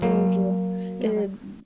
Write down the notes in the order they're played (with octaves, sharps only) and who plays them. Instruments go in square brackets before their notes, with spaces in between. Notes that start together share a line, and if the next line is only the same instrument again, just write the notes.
[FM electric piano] F#3 [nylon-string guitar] A#3